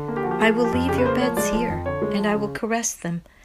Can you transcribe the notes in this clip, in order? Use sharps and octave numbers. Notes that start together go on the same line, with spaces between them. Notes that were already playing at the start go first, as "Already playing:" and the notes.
Already playing: D3
A#3
G4
F3 F#4
G4
A#3 G#4
F3
G4
F2
C#3 G4
B4
A#3 C5
F3 C#5
G#3 D5
F3
F2
D3 C#5
G#3
F3
C#3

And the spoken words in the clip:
I will leave your beds here, and I will caress them,